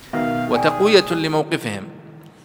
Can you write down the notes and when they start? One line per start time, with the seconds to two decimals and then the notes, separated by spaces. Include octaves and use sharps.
0.13 B2 D#3 E5 F5
0.53 G#4 D5 G5 G#5